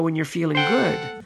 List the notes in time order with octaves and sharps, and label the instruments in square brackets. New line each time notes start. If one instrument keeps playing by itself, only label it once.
[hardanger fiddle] A4 F#5 [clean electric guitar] C5 G5